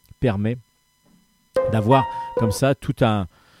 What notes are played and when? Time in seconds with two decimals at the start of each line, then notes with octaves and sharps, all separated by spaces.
1.56 C5
1.91 A#5
2.37 B4